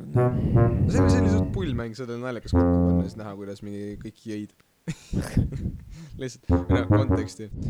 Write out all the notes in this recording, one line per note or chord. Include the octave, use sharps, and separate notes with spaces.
B2
A#2
F#2
F2
F2
F#2
G#2
F#2